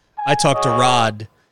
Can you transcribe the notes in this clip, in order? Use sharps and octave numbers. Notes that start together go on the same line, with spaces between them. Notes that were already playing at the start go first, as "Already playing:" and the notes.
G#5
F#4 G#4 C#5 D#5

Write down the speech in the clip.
I talked to Rod